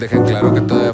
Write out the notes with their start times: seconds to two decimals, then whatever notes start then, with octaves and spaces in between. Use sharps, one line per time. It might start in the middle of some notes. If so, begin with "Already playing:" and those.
0.13 A1 A2 F#3 B3 D4
0.42 B1 A2 E3
0.71 B2 G#3 D4 G#4